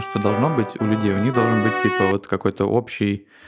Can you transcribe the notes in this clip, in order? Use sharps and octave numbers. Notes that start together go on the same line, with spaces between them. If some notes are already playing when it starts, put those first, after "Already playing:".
Already playing: G4
B2 G3 B3 D4
C3 E3 A3 E4
E3 B3 D4 F#4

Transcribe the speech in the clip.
что должно быть у людей, у них должен быть типа вот какой-то общий